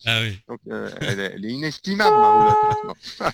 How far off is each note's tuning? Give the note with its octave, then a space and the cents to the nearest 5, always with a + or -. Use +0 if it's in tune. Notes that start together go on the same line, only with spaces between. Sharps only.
G#4 +45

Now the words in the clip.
Ah oui. Donc euh, elle, est inestimable ma roulotte maintenant.